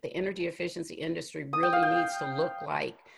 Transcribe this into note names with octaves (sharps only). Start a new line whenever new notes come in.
D#6
G5
F5
G5